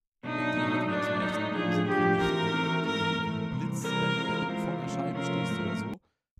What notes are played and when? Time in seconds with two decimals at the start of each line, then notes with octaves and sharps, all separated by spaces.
0.23 B2 F#3 A3 D4 D#4
0.57 B2 F#3 A3 D4
0.89 A2 F#3 A3 D4
1.22 A2 F#3 A3 D#4
1.54 A2 F3 A3 D4 F4 G#4
1.87 A2 F3 A3 D4 F4 G4
2.20 E3 A3 C4 D#4 F#4 A#4
2.53 E3 A3 C4 D#4 F#4
2.85 G#2 E3 A3 A#4
3.18 G#2 E3 A3
3.50 C3 E3 G3 C4
3.83 C3 E3 G3 C4 A#4
4.16 E3 G#3 C4 F4
4.48 E3 G#3 C4 F4
4.81 C3 F3 A3 C#4 F4
5.14 C3 F3 A3 C#4 F4 A#4
5.47 G#2 F3 A3